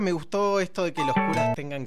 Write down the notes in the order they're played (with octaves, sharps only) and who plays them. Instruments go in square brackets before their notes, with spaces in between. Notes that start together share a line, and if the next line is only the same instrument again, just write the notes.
[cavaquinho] A5 D6
[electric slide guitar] G3 A4 C#5
[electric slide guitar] A#2 [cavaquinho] A4 E5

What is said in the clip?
me gustó esto de que los curas tengan